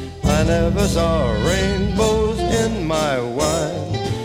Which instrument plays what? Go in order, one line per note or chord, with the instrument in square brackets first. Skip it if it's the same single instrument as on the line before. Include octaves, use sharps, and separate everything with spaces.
[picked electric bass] E1 B1 E2 G3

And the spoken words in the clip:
I never saw rainbows in my wine.